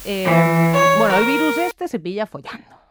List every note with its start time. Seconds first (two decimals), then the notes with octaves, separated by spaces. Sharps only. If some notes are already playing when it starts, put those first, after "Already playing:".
0.24 E3
0.73 C#5
1.11 A#4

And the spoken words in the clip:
Eh, bueno, el virus este se pilla follando.